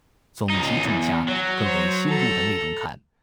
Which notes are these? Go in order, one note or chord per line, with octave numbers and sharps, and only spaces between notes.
C#2 D#4
E2
F#3
C5 C#5
A4 A#5